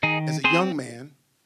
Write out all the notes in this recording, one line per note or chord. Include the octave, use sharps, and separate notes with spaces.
D#3 D#4 G#4
C4 G#4 C5